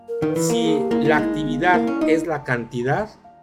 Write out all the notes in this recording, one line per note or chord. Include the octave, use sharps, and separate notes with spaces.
A#4
D#3
B4
E3
A#3 A#4
G#4
G4
A#3 E4
A#3 E4
D#4
G#3 E4
D#4
B3
E4
A#3
C#4
D#4